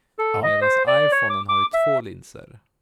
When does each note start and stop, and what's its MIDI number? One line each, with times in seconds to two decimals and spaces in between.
0.19 0.40 69
0.43 0.60 75
0.62 0.83 72
0.87 1.12 74
1.12 1.29 73
1.30 1.42 86
1.49 1.66 86
1.73 1.98 76